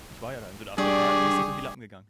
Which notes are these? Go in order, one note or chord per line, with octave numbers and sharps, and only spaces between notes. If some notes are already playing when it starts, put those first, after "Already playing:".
G3 D4 G4 G#4 D5 C#6